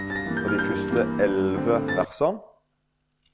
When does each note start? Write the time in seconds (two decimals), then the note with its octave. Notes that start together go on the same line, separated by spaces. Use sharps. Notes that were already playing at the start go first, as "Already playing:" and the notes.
Already playing: G2 A#6
0.10 A6
0.15 A#6
0.26 E3 A#3
0.37 G6
0.48 F6
0.59 G2 G6
0.91 E3 A#3
1.24 G2
1.55 D3 A3 C4
1.88 A6